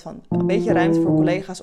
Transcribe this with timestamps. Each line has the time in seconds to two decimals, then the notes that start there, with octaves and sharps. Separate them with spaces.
0.31 F3
0.69 E3
1.07 D#3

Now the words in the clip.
van een beetje ruimte voor collega's